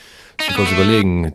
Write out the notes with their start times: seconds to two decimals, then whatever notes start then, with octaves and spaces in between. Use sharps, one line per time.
0.40 D#4
0.49 C#4
0.57 B3
0.66 A3